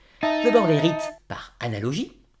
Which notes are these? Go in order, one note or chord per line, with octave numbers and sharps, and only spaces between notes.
D#4 E5 A5 A6